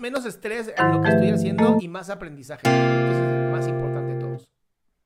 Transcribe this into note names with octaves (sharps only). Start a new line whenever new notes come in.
G#2 D#3 E4 C5 F#5 A6
F3 A3 G4 G#4 B4 E5
A3 A#3 A4 D#5 A5
C3 A#3 F4